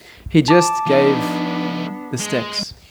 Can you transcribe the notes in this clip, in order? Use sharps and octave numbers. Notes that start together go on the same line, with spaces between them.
A5 D6
F3 B3 D4 D#4
G#3